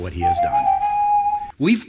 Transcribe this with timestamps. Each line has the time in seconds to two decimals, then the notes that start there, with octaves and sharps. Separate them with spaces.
0.22 G5
0.37 F5
0.52 G#5
0.65 G5
0.80 G#5